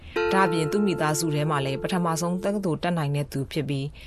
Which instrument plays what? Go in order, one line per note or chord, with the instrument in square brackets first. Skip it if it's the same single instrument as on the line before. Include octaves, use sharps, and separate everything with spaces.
[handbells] F4 A4 A5 F6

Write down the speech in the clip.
ဒါအပြင်သူ့မိသားစုထဲမှာလည်းပထမဆုံးတက္ကသိုလ်တက်နိုင်တဲ့သူဖြစ်ပြီး